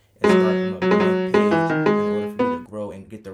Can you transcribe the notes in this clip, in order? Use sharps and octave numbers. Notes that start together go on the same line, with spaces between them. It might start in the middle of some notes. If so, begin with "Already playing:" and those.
G#3
F#3
F#3
G#3
F#3
G#3
E3
D#3
G#3
B3